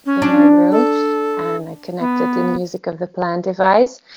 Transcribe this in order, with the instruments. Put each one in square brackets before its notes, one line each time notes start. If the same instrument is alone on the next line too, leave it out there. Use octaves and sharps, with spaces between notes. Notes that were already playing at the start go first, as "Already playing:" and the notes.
[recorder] C#4
[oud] D4
[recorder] A4
B3